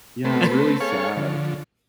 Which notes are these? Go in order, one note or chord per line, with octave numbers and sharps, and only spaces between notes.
A3 C4 B4
G#4 A4 C#5 F5 C#6
D3 F3